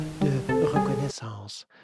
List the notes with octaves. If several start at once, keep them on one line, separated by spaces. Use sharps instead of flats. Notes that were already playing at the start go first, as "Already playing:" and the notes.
Already playing: D#3
G3
C3 A4
G3 G#4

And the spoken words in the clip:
de reconnaissance,